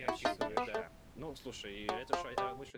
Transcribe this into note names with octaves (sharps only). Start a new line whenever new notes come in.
E4 F#4
D#4 F4
D4 E4
B3
A3
F#3
F3
G3